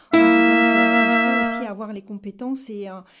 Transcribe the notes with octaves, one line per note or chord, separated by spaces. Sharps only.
A#3 E4 E5